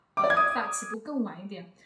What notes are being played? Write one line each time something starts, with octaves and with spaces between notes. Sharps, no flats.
D6
D5
G#6
D#6